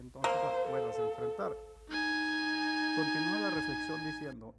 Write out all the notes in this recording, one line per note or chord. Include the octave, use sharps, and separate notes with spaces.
A#3 C5
A4
D#4 G#5